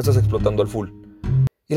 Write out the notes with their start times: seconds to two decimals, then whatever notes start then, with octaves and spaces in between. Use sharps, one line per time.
0.03 C#2 G#2
0.38 G#3 D#4
1.24 F2 C3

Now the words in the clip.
estás explotando al full. Y